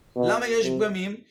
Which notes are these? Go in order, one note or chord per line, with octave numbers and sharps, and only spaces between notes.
B2
C3